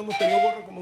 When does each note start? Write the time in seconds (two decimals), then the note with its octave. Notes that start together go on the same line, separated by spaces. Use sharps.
0.11 G5
0.19 E5
0.28 F5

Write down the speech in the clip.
hemos tenido gorro como